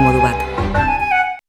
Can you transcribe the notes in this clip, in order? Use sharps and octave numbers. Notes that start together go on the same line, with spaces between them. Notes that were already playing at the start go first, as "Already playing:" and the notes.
Already playing: G#5
A5
G#5
G#5
F#5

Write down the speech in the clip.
modu bat.